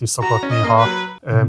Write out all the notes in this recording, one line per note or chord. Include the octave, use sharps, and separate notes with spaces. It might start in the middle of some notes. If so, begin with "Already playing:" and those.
F#4 A#5
C#4
D#5
A#3
B4
F#3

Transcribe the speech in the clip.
is szokott néha hmm.